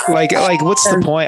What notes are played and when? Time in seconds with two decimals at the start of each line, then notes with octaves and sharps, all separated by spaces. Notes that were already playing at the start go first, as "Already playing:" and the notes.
0.04 F5
0.34 G5
0.49 A#5
0.65 C6